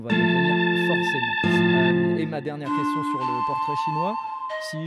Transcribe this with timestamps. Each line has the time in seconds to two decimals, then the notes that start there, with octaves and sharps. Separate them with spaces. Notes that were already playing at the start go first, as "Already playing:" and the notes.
0.10 F3 A3 A5
1.43 A2 F3
2.66 D4 C6
3.20 A5
4.50 D#5